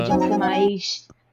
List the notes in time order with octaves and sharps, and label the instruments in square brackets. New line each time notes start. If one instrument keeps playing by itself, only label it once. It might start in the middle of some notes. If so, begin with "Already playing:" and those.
[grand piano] F#3 C4 D#4 [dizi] G#5
[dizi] A#5
G#5
F#5
G#5